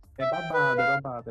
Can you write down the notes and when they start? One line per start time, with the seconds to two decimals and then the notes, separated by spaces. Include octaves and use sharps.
0.21 E5
0.33 G5
0.53 B4
0.78 F5